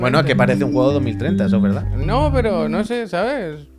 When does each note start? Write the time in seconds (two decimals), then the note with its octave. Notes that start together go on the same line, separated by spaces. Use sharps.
0.16 C#3
0.34 G3
0.53 D4
0.72 D4
0.90 G2
1.09 G2
1.28 G3
1.47 G3
1.64 G2
1.84 G1
2.03 D3
2.21 E2
2.40 A3
2.58 A3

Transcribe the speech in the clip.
Bueno, es que parece un juego de 2030, eso es verdad. No, pero no sé, ¿sabes?